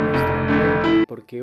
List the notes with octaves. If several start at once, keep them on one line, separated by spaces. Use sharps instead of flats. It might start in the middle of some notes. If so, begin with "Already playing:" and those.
Already playing: F1 F2 D3 A3
F1
F2 D3 A3
E4